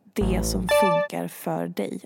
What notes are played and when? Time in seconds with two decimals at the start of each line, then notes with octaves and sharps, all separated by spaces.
0.21 A1
0.69 D5 A5